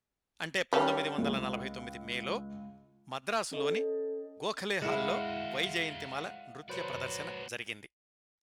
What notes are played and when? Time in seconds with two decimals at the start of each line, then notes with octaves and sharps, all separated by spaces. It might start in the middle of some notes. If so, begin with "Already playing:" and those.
0.73 G3 C#4
1.18 C#2
3.52 C#4 A4 D#5
4.82 G#3 E4 F#4 C5 D#5 F5 F#5
6.69 F#3 F#4 B4 C5 D5